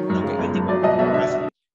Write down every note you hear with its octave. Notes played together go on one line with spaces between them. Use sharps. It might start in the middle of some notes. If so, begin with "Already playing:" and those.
Already playing: D#3 F#3 C#5
F#2
C#3
G1
F#2
F#3 D5
C2 D#5
B2 E5
D3 E5